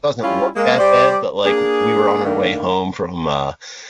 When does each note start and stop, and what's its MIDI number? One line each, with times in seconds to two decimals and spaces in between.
0.24 0.47 55
0.24 0.47 61
0.24 0.47 64
0.24 0.47 65
0.56 0.76 56
0.56 0.76 58
0.78 1.19 55
0.78 1.19 72
0.78 1.19 74
1.45 2.20 58
1.45 2.20 62
1.45 2.20 68
2.24 2.67 51
2.24 2.67 57
2.24 2.67 58
2.24 2.67 62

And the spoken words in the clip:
doesn't look that bad, but like we were on our way home from uh,